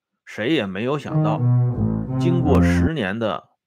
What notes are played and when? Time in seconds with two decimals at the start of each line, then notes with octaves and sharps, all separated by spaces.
1.08 D#3
1.39 B2
1.76 A1
2.09 C3
2.44 F2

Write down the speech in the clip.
谁也没有想到，经过十年的